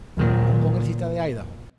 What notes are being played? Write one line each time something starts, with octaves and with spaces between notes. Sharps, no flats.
D#2 A#2 D#3 F#3